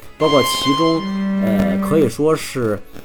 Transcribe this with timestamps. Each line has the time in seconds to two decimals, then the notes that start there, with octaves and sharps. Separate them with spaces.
0.22 C6
0.96 G3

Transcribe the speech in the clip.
包括其中呃，可以说是。